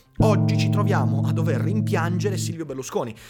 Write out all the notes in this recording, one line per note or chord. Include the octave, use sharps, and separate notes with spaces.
A2 D#3